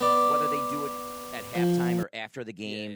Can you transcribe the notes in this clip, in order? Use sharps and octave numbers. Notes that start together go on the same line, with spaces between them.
B3 D5
F3